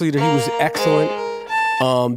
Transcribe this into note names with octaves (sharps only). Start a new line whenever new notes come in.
A#3 A#5
G#3 C5
A#4
A5